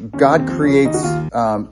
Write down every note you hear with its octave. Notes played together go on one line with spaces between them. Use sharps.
D#2 C#4
D#2
C4
F3
C#4
C#3
D#2 D#4
F#4
D#2 F4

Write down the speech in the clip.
God creates um,